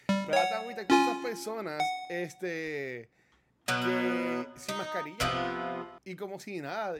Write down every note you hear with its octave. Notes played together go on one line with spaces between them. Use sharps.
G3
C#5 F#5
C#4 F4 G#5
F#5
B2 F#3 B3
D#4
C3 F3 B3